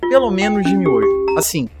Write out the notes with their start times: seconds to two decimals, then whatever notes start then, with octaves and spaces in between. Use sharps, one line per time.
0.03 F4
0.42 G5
0.65 C#4
0.86 G4
1.02 G4
1.28 A#5